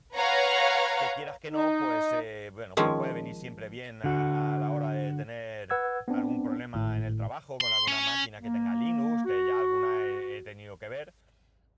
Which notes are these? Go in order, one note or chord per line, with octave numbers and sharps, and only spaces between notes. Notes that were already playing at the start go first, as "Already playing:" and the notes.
B4 C#5 F5 F#5 A#5
D#4
D#3 F3 G#3 C#4
D3 F#4
B4 F#5 E6 G#6
B3 C4 D4
G#1 A2
C6
C#4
A#3
F#4